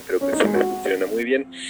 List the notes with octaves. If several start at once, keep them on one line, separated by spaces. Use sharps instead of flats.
C#4
D#4
G#3
F#4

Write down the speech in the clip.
creo que eso me funciona muy bien.